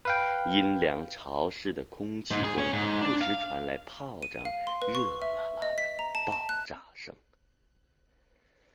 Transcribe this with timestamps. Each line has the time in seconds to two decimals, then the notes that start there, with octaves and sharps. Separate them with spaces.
0.05 B4 F5 G5
2.31 G#2
2.44 G#4
2.58 C#4
2.73 G#2
3.01 D4
3.21 F5
4.22 D#7
4.45 F5
4.67 C6
4.82 B4
4.95 C#6
5.22 E5
5.62 D#5
5.78 B6
5.99 A#5
6.15 A5
6.32 A5
6.49 F#6